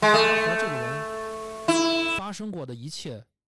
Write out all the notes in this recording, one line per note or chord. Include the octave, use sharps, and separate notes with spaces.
G#3
A3
E4